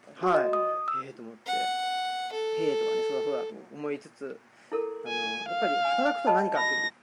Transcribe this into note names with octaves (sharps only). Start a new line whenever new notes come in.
F#4
D#5
D#6
E6
F#5
A4
E4 A4 A#4
G#5
F5
G#5
D#5 A5 B5
B5 A#6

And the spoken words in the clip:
はい、はい。へえと思ってへえとかねそうだそうだと思いつつあのやっぱり働くとは何かっていう